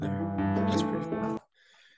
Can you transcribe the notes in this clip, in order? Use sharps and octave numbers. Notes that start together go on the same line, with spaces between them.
G2
E3
G2
A3
E3
E3
A3